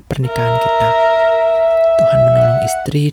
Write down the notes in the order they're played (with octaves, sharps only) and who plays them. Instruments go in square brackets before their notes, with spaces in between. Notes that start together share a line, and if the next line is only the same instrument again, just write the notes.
[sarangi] A#4 [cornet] E5
[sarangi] F#5